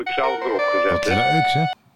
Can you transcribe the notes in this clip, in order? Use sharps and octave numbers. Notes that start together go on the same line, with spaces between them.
F#5
A#4
C5
D5
F#5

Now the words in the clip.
ik zelf erop gezet. Wat hè. leuk, zeg.